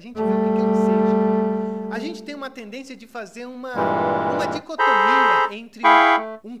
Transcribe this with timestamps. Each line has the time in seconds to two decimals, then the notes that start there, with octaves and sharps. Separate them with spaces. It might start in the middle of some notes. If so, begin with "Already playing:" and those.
0.16 G3 A3
3.75 G2 A#2 E3 G3 G#3
4.79 G#4 A4 C5 A#5 B5 G6
5.84 E4 G#4 F5 G5 B5 C#6
6.17 A3